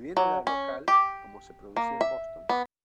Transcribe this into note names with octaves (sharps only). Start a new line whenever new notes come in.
F#3
C#4
G4
A#3
E5
B3